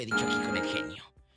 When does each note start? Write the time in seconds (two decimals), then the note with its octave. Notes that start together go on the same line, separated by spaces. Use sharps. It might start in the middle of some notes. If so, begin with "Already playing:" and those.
0.11 E2 G#3 A#3 D4 G#4 F6
0.52 D#4 A#4 C5